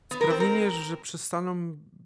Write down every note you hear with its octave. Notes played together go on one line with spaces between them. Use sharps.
B3
A#4
C4
A#4